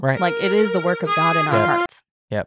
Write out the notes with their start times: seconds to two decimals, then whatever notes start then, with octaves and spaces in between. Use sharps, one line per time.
0.15 A#4
1.05 G#4
1.50 F4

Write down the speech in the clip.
Right. Like it is the work of God in our Yep. hearts Yep.